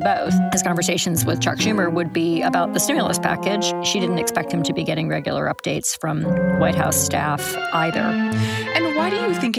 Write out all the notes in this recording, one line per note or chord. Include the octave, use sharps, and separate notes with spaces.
F5
F#3
A#2 C4
F#3 D#4 G4 B4 G#5
C4
G#3
F3
F3
A#3
C#4
B4
C#2 E3 F#3 C5
F#2 D3 C4
F#4
F5
A3
A2
A4
C5
C5
G#3
F4
F3